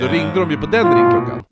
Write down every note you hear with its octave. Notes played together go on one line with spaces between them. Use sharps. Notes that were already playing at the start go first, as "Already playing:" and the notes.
Already playing: G2
G#2
A2 F4
B2
A#2
B2